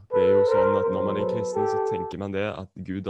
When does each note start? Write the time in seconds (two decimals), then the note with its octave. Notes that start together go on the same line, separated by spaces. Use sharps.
0.12 A4 B4
0.48 A#4 C5
0.83 E2 B2 F#3 A#4 C5
1.18 A4 B4
1.53 G4 A4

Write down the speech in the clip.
det er jo sånn at når man er kristen, så tenker man det at Gud